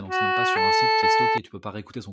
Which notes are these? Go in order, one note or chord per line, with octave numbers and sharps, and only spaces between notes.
F#4
A4
A4